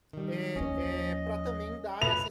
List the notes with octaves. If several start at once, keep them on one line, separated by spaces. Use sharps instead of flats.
D#3 G3
D#2 F3 C#4 D#5
B4 F7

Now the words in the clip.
é, é, para também dar essa